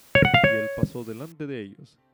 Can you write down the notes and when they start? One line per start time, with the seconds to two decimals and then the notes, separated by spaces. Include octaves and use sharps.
0.15 C#5
0.25 F#5
0.34 F5
0.44 C#5